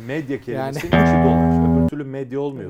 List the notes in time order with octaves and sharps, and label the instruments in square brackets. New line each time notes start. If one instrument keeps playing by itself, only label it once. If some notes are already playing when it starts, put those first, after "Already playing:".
[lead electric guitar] E2